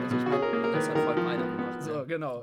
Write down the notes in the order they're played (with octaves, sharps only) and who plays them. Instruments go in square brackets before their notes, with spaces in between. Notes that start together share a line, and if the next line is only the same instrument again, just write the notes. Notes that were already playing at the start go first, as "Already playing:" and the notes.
Already playing: [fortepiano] B2 F#3 F#4 G#4
B2
F#4
C#4 G#4
A#4
A#3 G#4
A#4
D#3 B4
D#3 A#4
F3
B3
B3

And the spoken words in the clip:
Also ich meine, Das hat vor allem einer gemacht. So, genau.